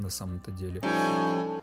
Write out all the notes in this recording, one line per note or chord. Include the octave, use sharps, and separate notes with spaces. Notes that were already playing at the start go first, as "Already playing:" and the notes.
A2 F3 G3 C#4 D#4 G#5